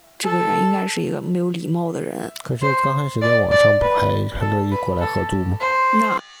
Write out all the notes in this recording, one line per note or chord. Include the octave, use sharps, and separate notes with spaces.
A4
C5
D5
D5
B4
A4
B4
A4
C5